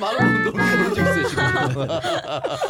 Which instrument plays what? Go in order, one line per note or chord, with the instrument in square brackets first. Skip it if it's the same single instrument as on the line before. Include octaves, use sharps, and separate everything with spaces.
[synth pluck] B1 B2 F#3 A#3 D4 [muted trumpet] A4
[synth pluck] B1 B2 F#3 A#3 D4 [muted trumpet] G#4
[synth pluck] F#2 C#3 F3 [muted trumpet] G4
[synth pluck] F#2 C#3 F3 [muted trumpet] F#4